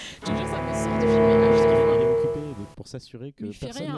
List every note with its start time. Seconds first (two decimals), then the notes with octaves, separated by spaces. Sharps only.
0.23 D2 A2 E3
1.01 A#4